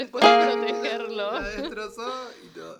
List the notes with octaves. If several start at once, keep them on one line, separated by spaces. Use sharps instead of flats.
A#3 G#4 F5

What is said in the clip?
Después de protegerlo. La, destrozó y todo.